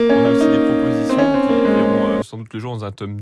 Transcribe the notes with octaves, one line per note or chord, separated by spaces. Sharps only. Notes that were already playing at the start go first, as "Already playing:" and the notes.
Already playing: A#3
C#4
C#4
D#4
C4
C#4
C4
A#3
G#3
G#3